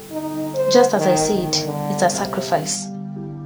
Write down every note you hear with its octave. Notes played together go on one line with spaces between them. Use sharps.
D#4
C5
D#3
D#3
D3
C3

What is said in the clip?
Just as I said, it's a sacrifice.